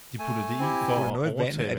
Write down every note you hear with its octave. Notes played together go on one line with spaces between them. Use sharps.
A3 G#5
C4 E4 G4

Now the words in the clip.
De putter det i de for at noget overtage vand.